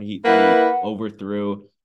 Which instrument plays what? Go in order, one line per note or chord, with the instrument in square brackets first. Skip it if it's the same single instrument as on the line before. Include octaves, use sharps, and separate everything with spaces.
[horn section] A#3 E4 B4 [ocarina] F#5